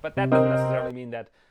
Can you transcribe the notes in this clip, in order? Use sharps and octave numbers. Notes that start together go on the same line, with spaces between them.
C3
C4 A#4 D#5